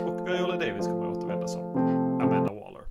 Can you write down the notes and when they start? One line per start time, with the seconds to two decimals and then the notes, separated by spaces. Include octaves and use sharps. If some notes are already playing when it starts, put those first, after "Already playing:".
Already playing: F3 A3 F4 C5
0.32 F3 A3 F4 C5
0.79 F3 A3 F4 C5
1.28 F3 A3 F4 C5
1.74 C3 F3 A3 C4
2.22 C3 F3 A3 C4